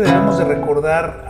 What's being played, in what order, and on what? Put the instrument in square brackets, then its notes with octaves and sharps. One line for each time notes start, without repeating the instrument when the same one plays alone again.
[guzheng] C#3 E3 B3 E4 B4